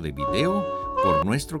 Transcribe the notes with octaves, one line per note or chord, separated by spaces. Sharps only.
C#5
C5
C#5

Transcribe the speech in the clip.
de video por nuestro